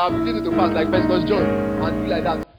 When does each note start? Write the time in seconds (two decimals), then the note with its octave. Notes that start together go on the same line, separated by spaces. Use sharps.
0.08 A#1 E4
0.51 G#2 D#3 E4
0.62 D#4
0.75 E4
0.92 A#1 D#4
1.35 G#2 D#3 C#4
1.77 A#1
2.23 D#3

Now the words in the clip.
are beginning to fast, like Pastor John and people like that.